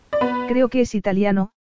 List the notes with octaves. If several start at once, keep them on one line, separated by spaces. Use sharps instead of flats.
D5
B3 B4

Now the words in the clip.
Creo que es italiano,